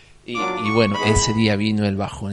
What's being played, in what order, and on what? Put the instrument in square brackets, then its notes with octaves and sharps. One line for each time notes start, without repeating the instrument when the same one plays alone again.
[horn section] F#3 A#3 D4 F4 [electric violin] D6
[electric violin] C#6
[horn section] D#3 G#3 B3 E4 G#4 [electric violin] B5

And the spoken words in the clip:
y, bueno, ese día vino el bajón.